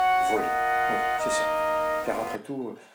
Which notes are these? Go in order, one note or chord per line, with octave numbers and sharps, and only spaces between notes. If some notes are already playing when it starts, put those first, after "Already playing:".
Already playing: F#4 C#5 F#5
F4 A#4 D#5 F#5
A#3 D#4 A#4 D#5
B3 F4